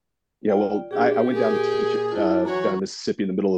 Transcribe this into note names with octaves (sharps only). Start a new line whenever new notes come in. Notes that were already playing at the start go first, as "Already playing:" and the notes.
F4 D5 G5
A#2 D4 F4 G4 G#4
G#4 A#4
F#2 D4 E4 F4
E3 F#3 F#4 C#5 A#5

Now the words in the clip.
yeah, well, I, I, went down to teach uh, down in Mississippi in the middle